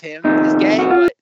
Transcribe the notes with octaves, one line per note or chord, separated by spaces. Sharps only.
F2 C3 D#3 D#4
F#4
F4